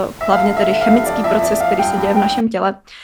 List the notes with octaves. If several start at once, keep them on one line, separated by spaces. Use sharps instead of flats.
E5
G2 F5
D3
E5
D3
F5
G2
F2 D5
F2 E5
F2 D5
F2 F5
G2 G5
G2
G2 G5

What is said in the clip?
hlavně tedy chemický proces, který se děje v našem těle,